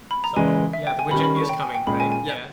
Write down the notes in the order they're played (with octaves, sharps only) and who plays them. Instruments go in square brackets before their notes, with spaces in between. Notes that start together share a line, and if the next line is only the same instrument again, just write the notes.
[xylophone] B5
A#5
[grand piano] C#3 E3 G#3 [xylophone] G#5
[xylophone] E5
G5
G#5
[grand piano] D#3 G3 C#4 [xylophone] B5
[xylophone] B5
C#6
G5
G#5
G5
[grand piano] A#2 G#3 C#4 G#4 [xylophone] B5
[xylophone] G#5
G#5